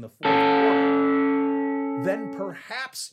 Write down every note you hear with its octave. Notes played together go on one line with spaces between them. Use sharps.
C#4 A4